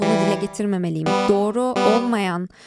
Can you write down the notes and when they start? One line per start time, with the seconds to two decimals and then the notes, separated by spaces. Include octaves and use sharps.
0.02 E3 G3
1.06 G3 B3
1.76 G3 B3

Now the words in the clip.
bunu dile getirmemeliyim. Doğru olmayan,